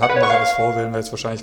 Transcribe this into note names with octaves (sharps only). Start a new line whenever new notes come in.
F#5
B4
C#5
C#6
F5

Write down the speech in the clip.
Hattenbacher SV werden wir jetzt wahrscheinlich